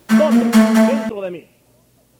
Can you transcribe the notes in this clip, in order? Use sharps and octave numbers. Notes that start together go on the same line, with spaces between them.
A3
A#3
A3
A3